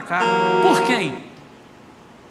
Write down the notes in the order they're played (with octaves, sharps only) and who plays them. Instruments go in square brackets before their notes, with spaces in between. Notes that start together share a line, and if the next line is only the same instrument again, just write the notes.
[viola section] E3 F#3 G4 [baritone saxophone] A#3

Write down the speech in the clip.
cá. Por quem?